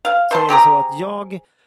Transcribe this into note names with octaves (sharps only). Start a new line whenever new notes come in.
F5
C5 A5 C6
C4 G4 G#4 A#5